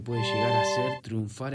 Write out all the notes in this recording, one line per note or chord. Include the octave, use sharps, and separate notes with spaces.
G3 A5 C6